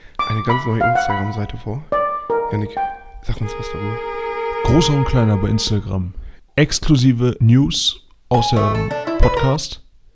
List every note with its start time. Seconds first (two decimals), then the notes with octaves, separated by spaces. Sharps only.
0.19 D6
0.50 B5
0.81 F5
0.95 F#5
1.10 B5
1.92 D5
2.30 A#4
2.77 G5
3.42 G#4 A#4
8.34 G#5
8.56 A3
8.75 A4
8.91 D4
9.07 E4
9.23 B4
9.37 A#4